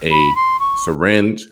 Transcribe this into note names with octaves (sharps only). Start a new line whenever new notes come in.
B5
C6
C#6